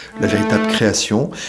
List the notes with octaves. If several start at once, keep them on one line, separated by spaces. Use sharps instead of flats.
A3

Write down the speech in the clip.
la véritable création